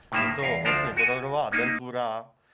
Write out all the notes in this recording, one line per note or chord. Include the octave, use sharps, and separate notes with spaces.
A2 D#3 A#3 E5
E2 F5 A#5
D2 F3 D4 C5 A#5
F#4 G#5
A#3 D#4 E4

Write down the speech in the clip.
Je to vlastně hororová adventura,